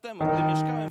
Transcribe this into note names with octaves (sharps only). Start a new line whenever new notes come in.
D#3